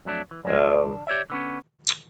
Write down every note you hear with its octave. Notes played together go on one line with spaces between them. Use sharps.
F2 F#3 A3 D4
E3
F#2 G#3 C4
D4
G4 C#5 D5 E5
D3 B3 C#4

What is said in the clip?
um,